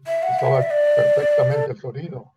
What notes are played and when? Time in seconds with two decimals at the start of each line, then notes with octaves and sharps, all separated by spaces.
0.07 E5
0.23 F#5
0.39 E5
0.55 D5
0.62 E5
0.70 D5
1.51 A4